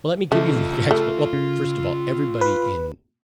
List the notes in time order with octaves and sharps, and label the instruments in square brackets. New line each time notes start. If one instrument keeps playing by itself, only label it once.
[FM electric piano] C#3 [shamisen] A3 [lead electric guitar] F4 D#5
[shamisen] A3
[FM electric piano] C#3
B4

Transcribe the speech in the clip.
Well, let me give you an example. Well, first of all, everybody in